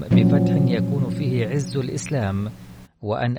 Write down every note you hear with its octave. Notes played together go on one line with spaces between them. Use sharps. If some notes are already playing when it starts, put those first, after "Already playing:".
A#2 F3 F#3 C#4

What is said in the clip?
بفتح يكون فيه عز الإسلام وأن